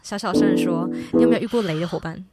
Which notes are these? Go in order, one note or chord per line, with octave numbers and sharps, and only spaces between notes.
E3 B3 D4 A4
E3 B3 E4 G#4 B4